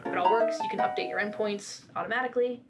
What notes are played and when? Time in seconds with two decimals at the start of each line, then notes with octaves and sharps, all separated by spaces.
0.05 C#4 F4 A4 A#4
0.24 E4 F#4 A#5 B5
0.40 D#4 E5
0.60 A5
0.78 D#5 F#5 G5 B5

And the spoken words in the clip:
If it all works, you can update your endpoints automatically.